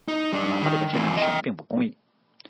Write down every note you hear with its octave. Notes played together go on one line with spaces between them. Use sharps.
D#4
G3 D4
D#3
E3 C4
D#5 G5